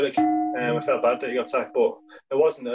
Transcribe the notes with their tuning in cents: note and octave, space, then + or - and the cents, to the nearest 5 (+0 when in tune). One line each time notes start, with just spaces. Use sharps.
D#4 +0 F#5 -40